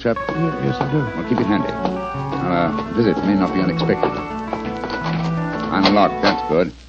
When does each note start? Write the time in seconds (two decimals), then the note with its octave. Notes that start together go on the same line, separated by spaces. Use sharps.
0.16 C#5
0.35 F#4
0.52 B3
0.70 B3
0.89 B4
1.07 E4
1.24 A3
1.42 A3
1.60 C#4
1.79 F#3
1.96 G4
2.14 C#3
2.32 F#4
2.50 D4
2.68 A3
2.86 A3
3.04 C#4
3.22 A3
3.41 F#4
3.58 E3
3.77 F#4
3.93 D4
4.12 A4
4.30 A3
4.48 E4
4.66 B3
4.84 B4
5.01 E3
5.20 G4
5.37 D4
5.55 A3
5.73 A3
5.91 F#4
6.10 B3
6.27 A4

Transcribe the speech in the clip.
chap? Yeah, yes, I do. Well, keep it handy. Our uh, visit may not be unexpected. Unlocked. That's good.